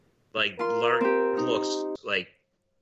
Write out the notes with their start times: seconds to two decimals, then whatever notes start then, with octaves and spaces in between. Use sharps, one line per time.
0.59 F4 A#4 C6
1.01 C4 G4
1.37 D#4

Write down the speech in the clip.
Like Lark looks like